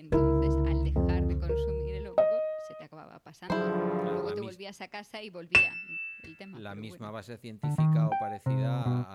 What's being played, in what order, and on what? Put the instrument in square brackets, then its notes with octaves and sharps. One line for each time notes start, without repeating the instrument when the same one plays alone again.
[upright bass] C#2 D3 [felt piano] E4 A#4
[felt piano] F2
A#4
D#5
[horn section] G2 D3 F3 [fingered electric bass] F#3 [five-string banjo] E4 C5 [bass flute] G#4
[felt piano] E7
[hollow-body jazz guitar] D3
D#3
G5
C3
B2